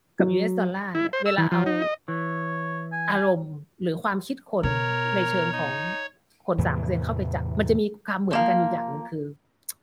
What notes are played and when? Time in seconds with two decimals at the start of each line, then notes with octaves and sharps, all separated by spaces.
0.19 F#3
0.95 E4
1.13 C5
1.26 E6
1.38 E3
1.52 F3
1.66 D#4
1.82 D#5
2.08 E3 C#5
2.92 G#5
4.63 B2 A#4 C#5
5.53 D#4
6.58 E2 A2 C3 E3
8.31 F3 A#3 F5